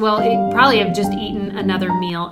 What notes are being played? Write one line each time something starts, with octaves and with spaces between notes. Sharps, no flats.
G3 F5
G3
G2
G2
G3
G3
G2 G5
G2
G3
G3
G2
G2
A#5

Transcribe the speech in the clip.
well eat, probably have just eaten another meal